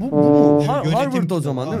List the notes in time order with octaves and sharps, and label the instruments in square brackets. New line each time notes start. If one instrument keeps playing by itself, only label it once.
[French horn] D3